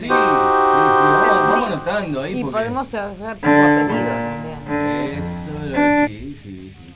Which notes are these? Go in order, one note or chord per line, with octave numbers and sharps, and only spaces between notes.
D#4 F#4 G4 C5
D3
A#2
D3
F2
D4